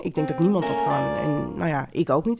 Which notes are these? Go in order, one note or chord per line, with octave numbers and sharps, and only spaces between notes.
C4
A3 A#3 C#4 A#4
A#3 A#4 D5